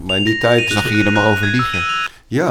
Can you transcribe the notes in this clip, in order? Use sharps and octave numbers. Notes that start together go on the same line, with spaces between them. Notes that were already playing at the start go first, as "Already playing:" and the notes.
F7
A#6
D#7
F#6
F#6
F#6
G#6
E6
D#7
F7